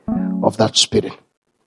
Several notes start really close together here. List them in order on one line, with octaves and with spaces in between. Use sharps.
A3 B3 F#3 C#4